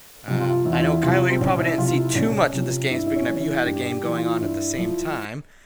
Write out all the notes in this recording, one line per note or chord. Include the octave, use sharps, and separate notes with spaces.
C3 F3
F4
E2 E4
F4
E4
E4
C3 F3 F4
C4
C2 C#4
E4
C3 F3 F4
E4
C2 C#4
C3 F3
G2 E4
E4
C#4
E3
C#4
E4
G2 G4
G4
E3
F4
G2 E4
F3